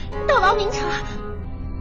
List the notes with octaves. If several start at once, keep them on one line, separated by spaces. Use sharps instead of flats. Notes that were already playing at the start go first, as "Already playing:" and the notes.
G#3 C#4
C#4
D3 G#3 D4
B3
C#3 C#4
G#3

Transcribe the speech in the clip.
大王明察，